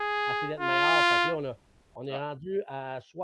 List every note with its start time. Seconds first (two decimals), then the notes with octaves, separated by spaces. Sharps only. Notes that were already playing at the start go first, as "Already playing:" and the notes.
Already playing: G#4
0.60 F4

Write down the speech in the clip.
essayer d'être meilleur. Fait que là, on, a, on est rendu à